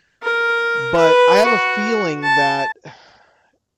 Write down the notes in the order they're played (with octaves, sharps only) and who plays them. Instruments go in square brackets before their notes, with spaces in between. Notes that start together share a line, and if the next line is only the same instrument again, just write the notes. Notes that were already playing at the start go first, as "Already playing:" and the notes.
[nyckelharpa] A#4
B4
F#4
A5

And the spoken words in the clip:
But I have a feeling that